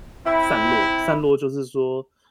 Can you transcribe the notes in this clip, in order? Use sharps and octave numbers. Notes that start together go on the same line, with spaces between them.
C4 E4